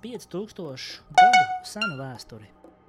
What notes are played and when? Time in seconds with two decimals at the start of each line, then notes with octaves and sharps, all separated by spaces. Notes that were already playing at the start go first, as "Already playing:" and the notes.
1.18 F#5
1.33 F#5
1.81 F6